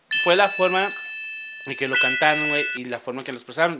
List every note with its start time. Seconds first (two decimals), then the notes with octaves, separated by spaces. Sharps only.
0.11 A6 E7 G7
1.93 F#6 B6 E7 G7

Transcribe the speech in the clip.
fue la forma en que lo cantaron, güey, y la forma en que lo expresaron.